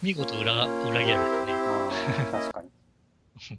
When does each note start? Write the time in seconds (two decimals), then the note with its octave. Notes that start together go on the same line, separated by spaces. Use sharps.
0.17 A#3 C#4 F4
0.61 A#3 C#4 F4
1.03 C4 E4 G4 A#4
1.18 A4
1.32 A#4
1.46 C4 E4 G4 C5
1.89 A#3 C#4 E4 C#5
2.33 A#3 C#4 E4 D#5